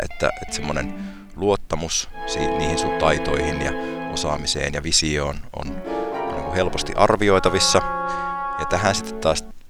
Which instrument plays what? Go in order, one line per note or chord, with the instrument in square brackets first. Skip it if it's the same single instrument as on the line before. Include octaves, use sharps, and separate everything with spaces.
[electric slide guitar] F5
F#5
A3
D4
G3
[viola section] E3 C4 A4 G#5
[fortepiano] F#2 F#3
E4 F4 A4 A#4 D5 G#5
C3 F4 A4 G5 A#5 B5
C#5
F4 G#5
D2 F#4
[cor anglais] C#4
[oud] F3 F#3
F#3 A3 F#4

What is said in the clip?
että, että semmoinen luottamus niihin sun taitoihin ja osaamiseen ja visioon on, on niin kuin helposti arvioitavissa. Ja tähän sitten taas